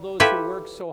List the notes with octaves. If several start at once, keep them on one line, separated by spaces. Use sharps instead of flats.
E4 F4 G4 A4 B4 E5